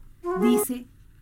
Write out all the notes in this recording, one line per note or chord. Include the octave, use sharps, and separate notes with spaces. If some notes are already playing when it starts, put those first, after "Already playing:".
F4
F#4
G#4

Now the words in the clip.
dice